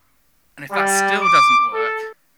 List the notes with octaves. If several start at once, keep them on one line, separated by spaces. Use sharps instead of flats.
G3
D6
A4